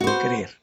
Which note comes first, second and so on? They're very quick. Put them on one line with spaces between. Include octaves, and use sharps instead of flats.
F#4 B3 C5